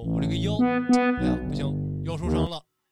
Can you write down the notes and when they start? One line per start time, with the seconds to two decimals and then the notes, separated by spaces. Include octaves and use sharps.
0.02 A1
0.59 B3
0.89 B3
1.18 B1
1.43 G1
2.24 D#2